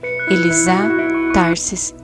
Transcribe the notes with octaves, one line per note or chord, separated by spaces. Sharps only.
B4 C#7
F#6
E4
F#6
E4 F#6
F#4 F#6
E4 F#6
F#4
E4 D7
C#6
C#6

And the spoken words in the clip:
Elisá, Tarsis,